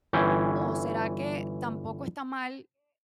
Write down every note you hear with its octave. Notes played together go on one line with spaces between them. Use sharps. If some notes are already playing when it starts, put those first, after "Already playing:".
G1 E3 C#4 G5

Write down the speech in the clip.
¿O será que tampoco está mal